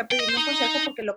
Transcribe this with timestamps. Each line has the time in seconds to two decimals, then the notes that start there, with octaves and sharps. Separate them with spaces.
0.11 G5
0.20 D#5
0.28 C5
0.37 D#4